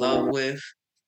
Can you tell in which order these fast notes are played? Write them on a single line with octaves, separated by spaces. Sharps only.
B3 F4 G4 D#4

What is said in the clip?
love with,